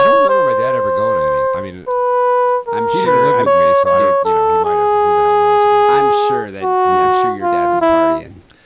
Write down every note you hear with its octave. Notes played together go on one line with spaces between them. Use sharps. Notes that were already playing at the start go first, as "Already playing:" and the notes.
Already playing: C#5
C5
B4
A#4
B4
C#5
C#5
A4
G#4
F#4
F4
E4